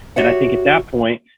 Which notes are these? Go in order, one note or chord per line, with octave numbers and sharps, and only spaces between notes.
F#4 G4 C#5 E5 F#5